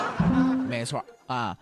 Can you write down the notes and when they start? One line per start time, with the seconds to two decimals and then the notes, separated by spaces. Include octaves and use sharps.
0.20 F#3
0.25 F3
0.30 C4